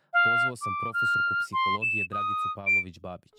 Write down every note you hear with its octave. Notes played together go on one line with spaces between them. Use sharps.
F5
D6
F6
C6
E7
D#6
D7